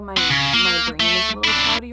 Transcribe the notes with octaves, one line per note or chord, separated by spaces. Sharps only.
C4 F#5
C#3
A#3
A3
D4 E4